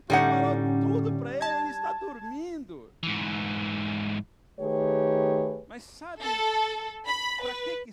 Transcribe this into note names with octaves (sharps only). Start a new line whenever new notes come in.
A2 D3 G3 C#4 D#4 F#5
A5 G#6
G#2 E3
D#3 A3 G4 G#4 B4 C#5
A4
B5
B4